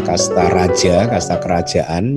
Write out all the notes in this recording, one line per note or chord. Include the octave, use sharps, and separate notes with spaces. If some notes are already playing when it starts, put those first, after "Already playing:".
Already playing: A2 G3 F#4
C#5
A4
G4
F#4
B4
B4
C#5
D5
F#5
C#3 F#3 F#5
D5
F#5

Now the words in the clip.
kasta raja, kasta kerajaan